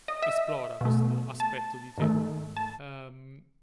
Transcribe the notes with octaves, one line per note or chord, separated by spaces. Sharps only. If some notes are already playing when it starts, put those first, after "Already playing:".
D#5
E5
B2 A3
A5
G#2 D#3 A3
A5